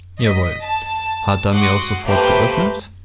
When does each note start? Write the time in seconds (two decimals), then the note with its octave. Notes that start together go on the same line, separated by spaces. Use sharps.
0.20 D#5 B6
0.63 A5
1.53 F#4 F#5 C6 D6 D#6
2.04 A3 A#3 G4 B4 C5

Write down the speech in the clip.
Jawohl. Hat er mir auch sofort geöffnet.